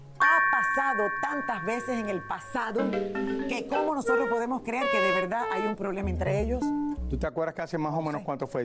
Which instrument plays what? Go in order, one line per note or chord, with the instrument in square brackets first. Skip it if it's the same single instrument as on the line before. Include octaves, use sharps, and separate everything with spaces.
[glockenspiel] C#6 G6 A6 A#6 D7
[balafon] G3 A#3 D#4 A4 A#4
G4 G#4 B4 D#5 F5
G#3 C4 G4
C4 G4 A4
C#4 C#5
G4 A#4 B4 D5 G5
[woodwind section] A#4
[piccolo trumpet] C#5
A4
[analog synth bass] E2
C#3
C#2
D4
B1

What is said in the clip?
Ha pasado tantas veces en el pasado que cómo nosotros podemos creer que de verdad hay un problema entre ellos. ¿Tú te acuerdas que hace más o menos cuánto fue?